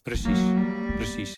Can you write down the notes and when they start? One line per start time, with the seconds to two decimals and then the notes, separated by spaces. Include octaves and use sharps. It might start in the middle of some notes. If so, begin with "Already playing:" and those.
0.14 B3
0.25 F#3 A#3
0.57 G3
0.89 B3